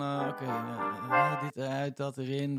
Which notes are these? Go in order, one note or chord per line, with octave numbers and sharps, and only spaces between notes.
G#3 B3 D4 G4
G3 A#3 D4 F4 A4
G3 A#3 D4
D4 G4 C5 F5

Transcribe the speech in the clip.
eh, oké, eh, dit eruit, dat erin.